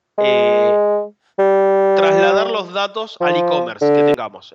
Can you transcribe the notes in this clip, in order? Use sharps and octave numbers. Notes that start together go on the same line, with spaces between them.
G#3
G3
F3
D3